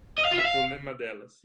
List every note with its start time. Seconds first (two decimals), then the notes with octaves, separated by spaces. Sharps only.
0.18 D#5
0.25 F5
0.32 F4
0.38 E5
0.45 F5